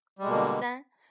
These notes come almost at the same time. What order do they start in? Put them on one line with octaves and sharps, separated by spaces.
G3 G#3 B2 A#3 D3